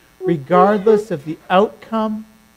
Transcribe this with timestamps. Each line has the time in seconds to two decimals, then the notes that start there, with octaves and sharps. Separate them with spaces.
0.22 F#4
0.54 G#4
0.87 G#4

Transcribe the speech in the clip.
regardless of the outcome